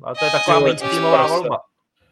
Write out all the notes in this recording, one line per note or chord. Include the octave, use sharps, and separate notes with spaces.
D#5 G#5
C#4 G4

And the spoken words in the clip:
A to je taková Ty vole, mainstreamová volba.